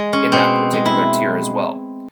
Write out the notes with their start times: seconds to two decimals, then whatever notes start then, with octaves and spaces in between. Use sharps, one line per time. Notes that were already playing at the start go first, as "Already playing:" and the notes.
Already playing: G#3
0.13 C#4
0.32 B2 C4
0.73 G#3
0.86 E4